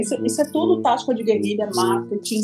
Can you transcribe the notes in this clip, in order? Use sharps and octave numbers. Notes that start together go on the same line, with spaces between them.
A2
A2
G#2
A#2